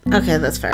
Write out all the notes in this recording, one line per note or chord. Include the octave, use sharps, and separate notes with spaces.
B1 A2 F#3 B3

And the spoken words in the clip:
Okay, that's fair.